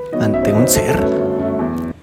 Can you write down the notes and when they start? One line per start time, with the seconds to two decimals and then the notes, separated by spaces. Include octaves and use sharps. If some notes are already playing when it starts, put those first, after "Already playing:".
Already playing: B4
0.12 D#3 F#3 B3 D#5
0.33 F#2 E5
0.43 C5
0.47 D#5
0.54 D#3 F#3 B3
0.61 C5
0.75 G1 A4
0.88 A4
0.96 F#2 F#3 A3
1.02 B4
1.17 G1
1.38 F#2 F#3 A3
1.59 E2